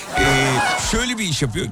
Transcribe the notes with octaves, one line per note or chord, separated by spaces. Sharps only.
F#5
G#5
F#5